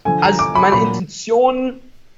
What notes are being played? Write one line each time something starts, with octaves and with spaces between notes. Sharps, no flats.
D3 F3 G#5
A#5
D6
B5
A#2 F#3 B5